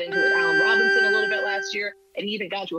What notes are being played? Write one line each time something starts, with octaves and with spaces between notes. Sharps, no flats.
G4 G6